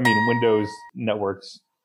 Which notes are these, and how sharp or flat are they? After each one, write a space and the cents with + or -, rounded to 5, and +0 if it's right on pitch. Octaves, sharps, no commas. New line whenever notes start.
A#5 +25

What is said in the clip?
mean, Windows networks.